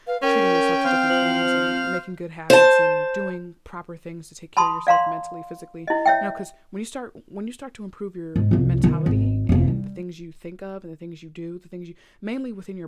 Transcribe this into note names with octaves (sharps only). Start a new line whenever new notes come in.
B4 F5
C#4 A#4 G5
C4 C5 F5 F6
F3
C5 A5
A5 B5 C6 D#6
D5 F5 A#5 C6
E4 D#5
C#5 E5 G5
G#2
C2 F2
D#3 D#4
G#1
F1 A#3
G3